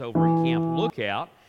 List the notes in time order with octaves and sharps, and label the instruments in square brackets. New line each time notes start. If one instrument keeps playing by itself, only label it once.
[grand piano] E3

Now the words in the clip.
over at Camp Lookout,